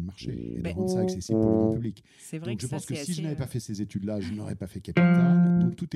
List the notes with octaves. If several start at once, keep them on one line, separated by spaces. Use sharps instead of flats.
A#1
F#3
A2
F3